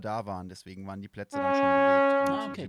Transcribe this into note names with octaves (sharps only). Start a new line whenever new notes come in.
C#4